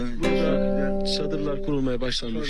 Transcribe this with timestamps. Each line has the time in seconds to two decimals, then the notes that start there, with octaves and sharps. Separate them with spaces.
0.23 G3 C4